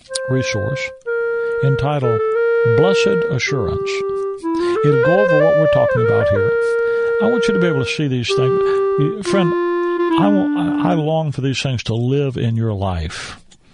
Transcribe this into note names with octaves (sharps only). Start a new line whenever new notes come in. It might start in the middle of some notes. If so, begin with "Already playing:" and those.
C5
A#4
A4
A4
A#4
G4
E4
F4
A4
A#4
C5
C5
C5
D5
D5
C5
A4
A#4
D5
A#4
G4
F4
F4
E4
D4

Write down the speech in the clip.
resource entitled Blessed Assurance. It'll go over what we're talking about here. I want you to be able to see these things. Friend, I, want, I long for these things to live in your life